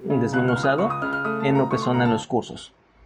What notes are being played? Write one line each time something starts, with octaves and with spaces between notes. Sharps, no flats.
C#3
C#2 F#6
F6
C#2
D#6
C#2 C#6
D#6
C#3 F6
F6
A3 D#6
A5
C#2
A#5
A3 C#6
C6
C#2 A#5
A5